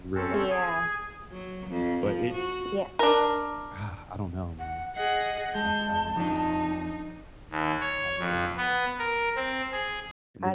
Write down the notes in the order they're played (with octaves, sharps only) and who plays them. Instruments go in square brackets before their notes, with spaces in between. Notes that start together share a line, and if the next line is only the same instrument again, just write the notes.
[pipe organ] C4 C#4 A4
G#4 G#5
[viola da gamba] F#3
F2
F3
F#4
[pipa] D4 A#4
[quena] F#5
[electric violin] G#4 F#5 [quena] D#5
[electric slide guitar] G#3 [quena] A5 [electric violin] G6
[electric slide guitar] F2 D4 [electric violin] D#4
[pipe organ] D#2
C#5
F2
B3
A#4
C4
G#4